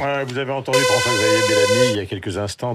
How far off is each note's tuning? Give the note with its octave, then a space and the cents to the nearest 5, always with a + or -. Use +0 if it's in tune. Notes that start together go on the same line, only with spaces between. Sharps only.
B4 +40